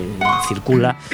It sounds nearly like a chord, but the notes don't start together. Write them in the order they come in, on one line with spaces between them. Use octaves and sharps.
F#5 C6 C#6 D#6